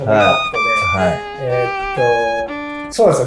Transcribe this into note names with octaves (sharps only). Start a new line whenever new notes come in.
D#6
D6
G#4
G4
G#5
D4